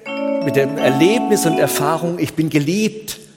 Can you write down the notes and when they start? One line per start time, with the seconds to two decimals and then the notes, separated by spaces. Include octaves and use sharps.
0.06 A3 C#4 E4 C#5
0.17 D5
0.28 C#5
0.42 E5
0.69 E5
0.78 A3 C#4 E4 F#5
1.08 E5
1.14 F#5
1.43 F#5
1.50 B3 F#4 E5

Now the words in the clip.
mit dem Erlebnis und Erfahrung, ich bin geliebt,